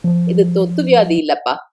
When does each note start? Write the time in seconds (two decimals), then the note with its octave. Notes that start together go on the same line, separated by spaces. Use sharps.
0.04 F3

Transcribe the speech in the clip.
இது தொத்து வியாதி இல்லப்பா.